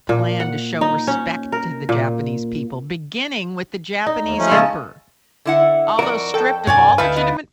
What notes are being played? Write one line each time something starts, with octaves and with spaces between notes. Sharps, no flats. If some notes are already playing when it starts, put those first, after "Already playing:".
A#2
F#5
D#4
C#4
A#4
A#2
D#4
D#2
F3 A3 C#4
C#3 G#3 A4
D3 E4 F#5
F2 F#4 A#4 D5
F2 A4 G5
C2 G2 C#5 D5 G#5
D2 D#4 E4 B4 F5 A5
B3 D#5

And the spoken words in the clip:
plan to show respect to the Japanese people, beginning with the Japanese emperor. Although stripped of all legitimate